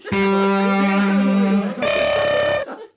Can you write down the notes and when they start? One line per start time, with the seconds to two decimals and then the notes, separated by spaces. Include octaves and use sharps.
0.13 G3
1.83 D5 D#5